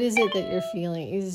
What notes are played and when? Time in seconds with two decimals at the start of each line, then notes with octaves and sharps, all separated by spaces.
0.17 G5
0.22 C#6
0.27 D5
0.32 C6
0.37 E5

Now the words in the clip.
is it that you're feeling? He's